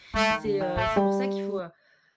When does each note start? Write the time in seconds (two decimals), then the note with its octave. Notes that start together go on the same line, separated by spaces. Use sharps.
0.14 G#3 A3
0.30 D#3
0.45 D3
0.61 D#3
0.76 A2 A3
0.86 D3
0.96 G3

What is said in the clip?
c'est pour ça qu'il faut